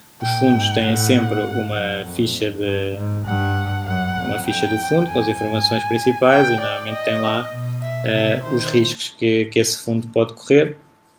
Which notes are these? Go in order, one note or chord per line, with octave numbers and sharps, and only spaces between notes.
A#2 G5
G#2
A2 F#5
G#2
F#2
F2
G2
G#2
G2 F#5
F#2 F#5
F2
G5
F2 G#5
G#2
G5
D5
D#5
B2
E5
C3 E5
D#3 C5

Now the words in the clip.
os fundos têm sempre uma ficha de uma ficha do fundo com as informações principais e normalmente tem lá uh, os riscos que, que, esse fundo pode correr